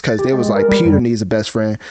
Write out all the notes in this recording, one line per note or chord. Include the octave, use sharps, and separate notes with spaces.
A6
G4
G#3
A#4
G3
F#2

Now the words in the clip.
Because they was like, Peter needs a best friend.